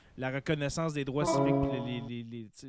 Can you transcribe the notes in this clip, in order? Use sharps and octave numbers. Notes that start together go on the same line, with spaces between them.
F3
E4
C#3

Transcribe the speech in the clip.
reconnaissance des droits civiques puis les,